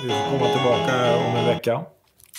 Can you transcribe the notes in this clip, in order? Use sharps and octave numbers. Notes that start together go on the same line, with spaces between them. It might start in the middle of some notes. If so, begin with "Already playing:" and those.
Already playing: B4
C#3 G#3 B3
E2
C#3 G#3 B3
G2 C#5
E3 G#3
G2 D#5
E3 G#3
G2
E3 G#3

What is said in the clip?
Vi får komma tillbaka här om en vecka.